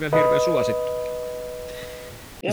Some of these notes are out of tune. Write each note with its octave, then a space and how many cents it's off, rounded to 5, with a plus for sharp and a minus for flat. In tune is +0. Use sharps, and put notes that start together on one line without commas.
B4 +0 D#5 +5